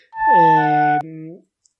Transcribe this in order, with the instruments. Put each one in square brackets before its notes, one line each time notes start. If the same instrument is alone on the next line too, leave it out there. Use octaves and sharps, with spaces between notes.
[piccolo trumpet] A5
F#5